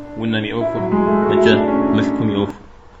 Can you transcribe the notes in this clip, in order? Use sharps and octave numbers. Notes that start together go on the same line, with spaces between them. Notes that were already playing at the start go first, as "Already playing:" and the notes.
Already playing: D4
E4
F#3
G#3
A3
F#4
E4
D4
C#4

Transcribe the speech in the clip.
ونا مي أوفر مجا ملكم يوفر